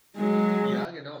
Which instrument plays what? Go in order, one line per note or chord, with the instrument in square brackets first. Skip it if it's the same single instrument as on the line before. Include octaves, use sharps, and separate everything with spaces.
[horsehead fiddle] F#3 G#3